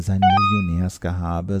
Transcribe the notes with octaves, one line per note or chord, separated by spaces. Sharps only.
F#5
G5
D#6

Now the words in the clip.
sein Millionärsgehabe,